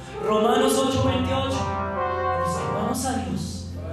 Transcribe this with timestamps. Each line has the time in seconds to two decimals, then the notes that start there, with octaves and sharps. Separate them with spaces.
0.16 G#4 A4
1.03 F#3
1.49 C3 G3
1.96 F#4 C5
2.54 G#2 D3 G#3 A#3 G4 A#4